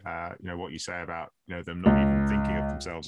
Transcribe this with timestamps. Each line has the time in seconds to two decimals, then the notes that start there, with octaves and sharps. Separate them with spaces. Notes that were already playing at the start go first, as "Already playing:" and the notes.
1.86 C#2